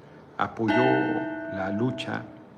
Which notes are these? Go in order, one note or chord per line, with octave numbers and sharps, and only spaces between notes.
D#4 E4 E5